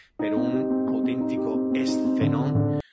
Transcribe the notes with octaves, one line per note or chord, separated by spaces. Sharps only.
D#4
C4
G4
C4
C4
C4
D#4
G4
C4
C4
D#4
C4
D3
D4
D3